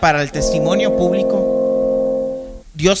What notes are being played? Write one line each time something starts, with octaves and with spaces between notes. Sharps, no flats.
D#3 F3 A3 C4